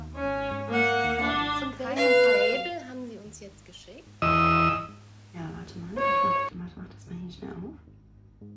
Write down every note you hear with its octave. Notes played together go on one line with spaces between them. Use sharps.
C#4
A#3 F#5
D4
B4 F5
E2 D#5 E6
C#5